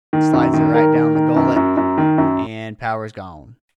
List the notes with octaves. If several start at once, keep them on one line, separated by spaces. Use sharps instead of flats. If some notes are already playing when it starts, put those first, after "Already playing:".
D#3
F#2
D#3
D#3 A#4
D#3
D#3
F#2
F#2
F#2
D#3
F#2